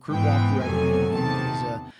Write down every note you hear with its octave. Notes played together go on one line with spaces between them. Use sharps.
G#2 E3 G#3 B3 G5
F2 C3 D#3 F#3 A3 G#5
E2 C3 D#3 A5